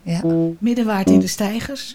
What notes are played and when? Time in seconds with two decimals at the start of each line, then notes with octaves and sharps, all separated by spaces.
0.24 E3
1.06 F#2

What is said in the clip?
Ja. Middenwaard in de stijgers.